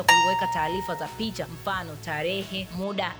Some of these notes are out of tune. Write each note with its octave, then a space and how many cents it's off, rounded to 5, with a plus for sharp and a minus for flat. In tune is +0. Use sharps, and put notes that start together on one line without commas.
A#5 -5